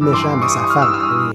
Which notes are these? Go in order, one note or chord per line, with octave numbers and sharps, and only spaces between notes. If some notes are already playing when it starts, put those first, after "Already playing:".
Already playing: G2 E3 G3 D6 E6
C6 D6
C#6 D#6
F6
E6
D#6 F6